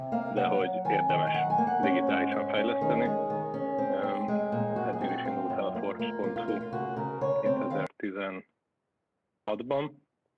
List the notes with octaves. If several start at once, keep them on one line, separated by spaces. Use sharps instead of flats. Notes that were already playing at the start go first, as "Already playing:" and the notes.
Already playing: C3
A#3 F5
F#3 F#5
F#3
D#3 G#5
D#3
G#5
F#3 F#5
G#5
A#3
F#5
C#4
G#2
C#4
C#4
D#3 G#4
G#3
D#3
C#4
C4
C4
G#3
A#2
F#2 F#4
G#4
C4
F#4
C4 F4
F#2
A#3
A#3
A#3 F4
F4
A#3 F4
F4
C#3 F#4
C#3 A#4
C#3 C#5
C4
D#3 F5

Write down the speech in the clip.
de hogy érdemes digitálisan fejleszteni. Ezért is indult el a Forbes.hu 2016-ban,